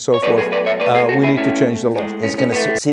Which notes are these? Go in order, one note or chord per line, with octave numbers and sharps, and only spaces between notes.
C#5
B2 F#3 A3 B4 D5
G#4 B4
B4 D5
C#5 E5
B2 A3 B4 D5
G#4 B4
F#4 A4
E4 G#4
B2 A3 C#4 E4
A2 G#3
C#4
C#4
A2 E3 A3 B3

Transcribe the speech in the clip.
so forth, uh, we need to change the law. It's going to see